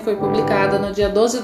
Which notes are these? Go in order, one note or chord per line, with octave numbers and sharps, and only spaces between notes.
A1 D2 G#2 D3 G4 B4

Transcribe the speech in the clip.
foi publicada no dia 12